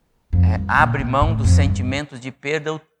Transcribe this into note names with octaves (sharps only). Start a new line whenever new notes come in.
F2
G2
A#2
A#2
A2
F2
G2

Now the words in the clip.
é, abre mão dos sentimentos de perda o